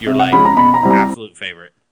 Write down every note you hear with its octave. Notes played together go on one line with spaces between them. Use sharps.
C3
F#5
F3 G#3 C#4 B5
A#5
B2 B5
A#5
G3 C4 E4
A#5